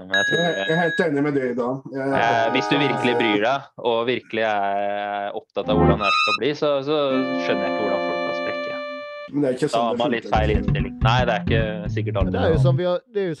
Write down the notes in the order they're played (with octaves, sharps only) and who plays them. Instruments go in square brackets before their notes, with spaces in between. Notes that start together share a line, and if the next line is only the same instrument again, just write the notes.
[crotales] G#6
[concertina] D#4 G#4 F#5
[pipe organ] D#2 F3 C4
D#6 E6
[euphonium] F3 [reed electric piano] C4 [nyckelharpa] D5
[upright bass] C#2
B3
D3
B3
B2
F3
F#1
F3
A2
F#2
C3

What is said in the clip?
men jeg tror Jeg, jeg er helt enig med det i Jeg, Eh, hvis du virkelig bryr deg, og virkelig er opptatt av hvordan det skal bli, så, så skjønner jeg ikke hvordan folk kan sprekke. men det er ikke Da sånn har det man litt feil altså. innstilling. Nei, det er ikke sikkert alltid det er jo som vi har, det er jo